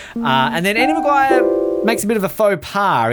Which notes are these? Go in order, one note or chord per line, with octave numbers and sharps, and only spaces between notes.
A#3
D#4 F#5 G5
E4 F4 G4 B4 C5 D5